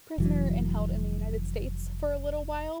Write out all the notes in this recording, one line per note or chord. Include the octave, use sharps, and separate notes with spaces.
F1 E3 F#3